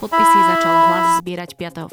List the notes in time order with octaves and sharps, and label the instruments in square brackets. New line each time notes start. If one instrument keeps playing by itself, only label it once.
[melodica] E4 E5 B5